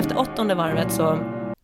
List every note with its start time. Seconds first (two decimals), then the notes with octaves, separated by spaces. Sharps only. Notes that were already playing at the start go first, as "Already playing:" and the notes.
Already playing: D#2 D#3 G#3 C#4 F#4
0.67 C2 A#2 F#3